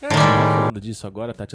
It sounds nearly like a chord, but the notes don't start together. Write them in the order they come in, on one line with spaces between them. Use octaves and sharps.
A2 D#3 G3 G#3